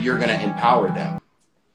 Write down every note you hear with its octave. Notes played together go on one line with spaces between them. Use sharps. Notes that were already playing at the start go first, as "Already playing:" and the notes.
Already playing: E3
G3
C#4
G3
E3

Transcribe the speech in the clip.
you're going to empower them.